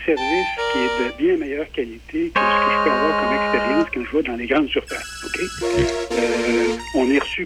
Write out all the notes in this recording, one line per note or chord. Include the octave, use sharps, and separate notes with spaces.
G5 A5
A#4 D5
G#3 C5 C#5 D#5 G#5 F6
E6 F#6 G#6 E7
F4 A#4 C#5 E5
A#3 F4 A4 A#4
A#5